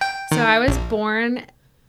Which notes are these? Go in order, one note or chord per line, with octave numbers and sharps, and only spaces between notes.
G5
D#3
A#1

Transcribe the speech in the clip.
So I was born